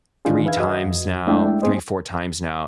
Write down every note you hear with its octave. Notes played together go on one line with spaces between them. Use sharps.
D#3 E3 D4 D#4 F4 G#4
B4 E5 F5 G#6
F#4 D#5
F2
G#3 A3 D4 E4 E5 G5
B3 C4 G#4 C5 D#5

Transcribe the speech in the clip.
three times now, three, four times now.